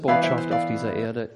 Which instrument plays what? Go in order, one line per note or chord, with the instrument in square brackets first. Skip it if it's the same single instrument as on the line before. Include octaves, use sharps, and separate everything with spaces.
[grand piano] E3 B3 E4 B4 [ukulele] D5 F5
[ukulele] C5 E5
C5
D5 F5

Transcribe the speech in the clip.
Botschaft auf dieser Erde